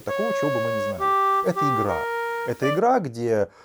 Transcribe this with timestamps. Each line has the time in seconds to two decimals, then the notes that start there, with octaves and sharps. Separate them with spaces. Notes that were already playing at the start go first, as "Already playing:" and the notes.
0.09 C#5
1.00 G4
1.56 G4
1.88 A#4
2.63 D5